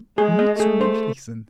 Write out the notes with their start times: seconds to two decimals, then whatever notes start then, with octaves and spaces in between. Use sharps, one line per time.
0.18 G#3 G#4
0.39 D#5
0.59 A3 G#4
0.81 C5